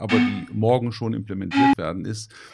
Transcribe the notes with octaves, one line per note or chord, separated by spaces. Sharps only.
B3
C#4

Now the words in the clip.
aber die morgen schon implementiert werden, ist,